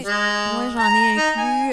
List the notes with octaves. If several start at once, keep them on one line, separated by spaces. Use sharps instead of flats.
G#3
A#5
D#4
G#5